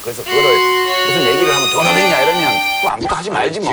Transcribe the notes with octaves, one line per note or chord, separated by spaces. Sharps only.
F#4 C6
F#4 C#5
D#6
D4 G5
G5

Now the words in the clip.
그래서 그거를 무슨 얘기를 하면 돈 어딨냐 이러면 뭐 아무것도 하지 말지 뭐.